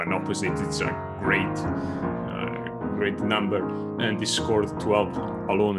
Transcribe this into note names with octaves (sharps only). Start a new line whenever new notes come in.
G#2 D#3 F#3 C#4
D#2 C#3 G#3
F#2 C#3 F#3
G#1 G#2 D#3 A#3 F4
F#1 F2 C#3 G#3 C#4
A#1 A#2 F3
B2 A#3 F4
F2 D#3 G#3 B3
G#2 F3 B3 D#4 F#4
G#2 D#3 G#3 C#4 G#4
A#2 F3 A#3 D#4
F1 D#2 D#3 G#3 D#4
F1 F2 F3
A#1 G#2 F3 A#3